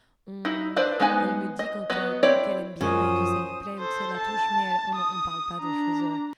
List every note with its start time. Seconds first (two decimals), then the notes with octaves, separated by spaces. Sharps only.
0.45 D#4 E4
0.76 D4 E4 B4 C5 D5
1.00 G#3 B3 D#4 B4 G#5
1.59 D#5
1.90 F#3 B3 B4 D#5
2.23 C4 E4 C#5 D5
2.81 F#2 F3 C#4 C5 D#6
3.79 A4 C5
4.18 A5
4.96 D#6
5.61 D4 A#5